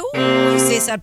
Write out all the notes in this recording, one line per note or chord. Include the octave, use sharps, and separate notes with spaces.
C3 A#3 C4